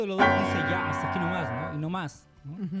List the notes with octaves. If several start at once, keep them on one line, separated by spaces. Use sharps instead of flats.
G1 F#2 C#5 G5 G6 B6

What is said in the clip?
de los dos dice ya, hasta aquí nomás, ¿no? Y no más. ¿no?